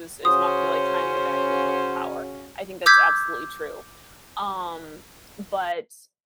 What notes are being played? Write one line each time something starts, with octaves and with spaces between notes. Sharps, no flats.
C#3 C#4 F#4 C5 D#6
D6 E6 G6 G#6 B6